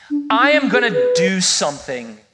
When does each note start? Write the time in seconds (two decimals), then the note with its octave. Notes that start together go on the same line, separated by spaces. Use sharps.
0.10 D4
0.31 C#4
0.41 D4
0.52 C#4
0.62 C#4
0.73 G#4
0.93 B4